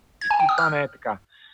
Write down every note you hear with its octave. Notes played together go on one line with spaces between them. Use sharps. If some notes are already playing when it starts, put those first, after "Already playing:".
G#6
G#5
G5
D#6
F6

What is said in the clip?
и, и това не е така.